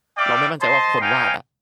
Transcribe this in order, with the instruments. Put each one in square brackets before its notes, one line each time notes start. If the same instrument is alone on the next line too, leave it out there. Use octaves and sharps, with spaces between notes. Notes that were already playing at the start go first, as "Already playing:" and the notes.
[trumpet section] G3 D5 E5 F5 G5 D6
C5 D#5 A5 C6
B3 C#4 D#4 F5 G5 G#5